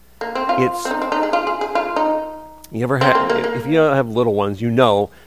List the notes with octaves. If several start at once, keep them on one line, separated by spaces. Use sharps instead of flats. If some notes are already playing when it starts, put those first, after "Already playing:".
A#3
C4
F4
C4
D#4
C4
D#4
G#4
F4
G#4
G#4
F4
D#4
C4
A#3
A#3
A#3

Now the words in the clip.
it's. You ever have, if you have little ones, you know